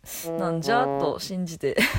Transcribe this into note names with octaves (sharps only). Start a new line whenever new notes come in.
E3
C#3